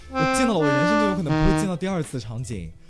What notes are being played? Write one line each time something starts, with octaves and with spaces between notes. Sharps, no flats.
C4
D4
D#3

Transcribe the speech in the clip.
我见到了我人生中有可能不会见到第二次的场景。